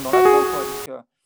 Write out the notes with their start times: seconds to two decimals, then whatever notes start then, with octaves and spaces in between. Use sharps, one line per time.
0.13 F#4
0.25 G#4